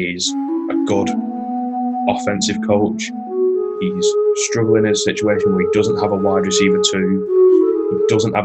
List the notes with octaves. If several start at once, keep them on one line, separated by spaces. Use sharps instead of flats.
C#4
E4
C#4
B3
A3
B3
A3
B3
F#4
G#4
G#4
A4
G#4
A4
G#4
F#4
E4
A4
G#4
A4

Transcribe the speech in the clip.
is a good offensive coach. He's struggling in a situation where he doesn't have a wide receiver two. He doesn't have